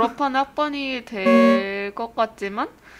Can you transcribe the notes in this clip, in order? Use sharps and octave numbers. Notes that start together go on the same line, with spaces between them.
A#3 C#5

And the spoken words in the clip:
졸업하는 학번이 될 것 같지만